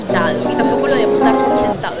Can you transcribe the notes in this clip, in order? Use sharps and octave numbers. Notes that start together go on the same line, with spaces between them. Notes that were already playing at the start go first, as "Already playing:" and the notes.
B2 G3
D4 F#4 A5 A#5
C#3 C4 A#4
F3 C#5
C4 G4 G#4 C5
B3 D#4 D#5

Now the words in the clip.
dado y tampoco lo debemos dar por sentado,